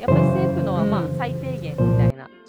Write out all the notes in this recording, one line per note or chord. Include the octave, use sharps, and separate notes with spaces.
F#2 C#3 E3 C5
C2 A#2 F3 C5